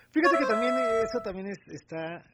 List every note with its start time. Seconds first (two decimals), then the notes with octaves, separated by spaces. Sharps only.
0.24 C#5
0.33 E5
0.41 C5
0.50 E5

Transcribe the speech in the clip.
Fíjate que también eso también es, está,